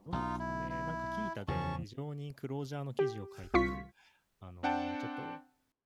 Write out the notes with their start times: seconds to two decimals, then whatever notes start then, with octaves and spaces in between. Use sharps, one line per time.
0.12 B1 D#4 F4
0.39 E4
0.69 E4
1.48 E2 C#3 F3 C#4 A5 C#6
2.99 G4
3.54 C2 F4 C#6 B6
4.63 C4 D4 F#5 G5 A5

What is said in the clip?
存知ですかね？なんかキータで異常にクロージャーの記事を書いてる、あのーちょっと